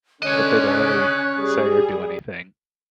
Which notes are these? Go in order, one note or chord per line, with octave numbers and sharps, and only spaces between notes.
D3 C#4 C#5 D#5 F#6
G3 G#4